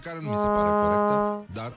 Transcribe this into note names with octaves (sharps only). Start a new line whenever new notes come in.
G#3